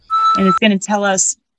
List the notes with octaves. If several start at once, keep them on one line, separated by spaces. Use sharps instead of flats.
E6